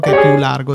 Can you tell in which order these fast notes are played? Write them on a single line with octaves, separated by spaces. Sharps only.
D5 G4 C#5 G#4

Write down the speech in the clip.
che è più largo